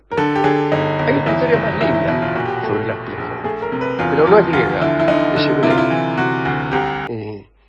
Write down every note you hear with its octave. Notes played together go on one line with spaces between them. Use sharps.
A#4
D3 A4
G4
D3 G#4
G1 D#4
G1
E2 E4
F#1
E2 E4
E4
B2 E4
F4
A#2 F#4
G4
F#4
A3
A3
A#1
A3 G#4
A#4
C3
B4
E2 F4
F3 F4
D2 F4
D3 E4
E4
D3 D#4
D3
C3 E4
F4
E4
E3
C3 F#4
D2
C2 G4